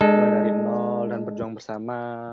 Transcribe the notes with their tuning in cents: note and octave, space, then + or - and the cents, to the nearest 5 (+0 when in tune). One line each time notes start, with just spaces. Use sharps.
G#3 +0 D4 +40 A4 -15